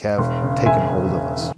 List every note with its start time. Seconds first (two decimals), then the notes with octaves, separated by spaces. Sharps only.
0.18 E1
0.42 C#3
0.66 E1 E5 G#5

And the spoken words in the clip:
have taken hold of us.